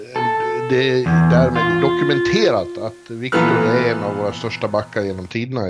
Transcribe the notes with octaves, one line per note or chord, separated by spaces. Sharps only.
A4
E2
F4
A#2 E3 B3 A4 B4 F6